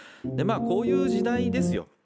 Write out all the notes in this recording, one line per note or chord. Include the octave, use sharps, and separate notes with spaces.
C3
A#3
F#3
A#3
F#2
F3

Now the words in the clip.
でまあこういう時代ですよ。